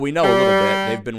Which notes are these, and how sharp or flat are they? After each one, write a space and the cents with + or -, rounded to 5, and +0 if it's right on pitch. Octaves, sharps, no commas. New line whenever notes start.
G3 -15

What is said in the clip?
we know a little bit. They've been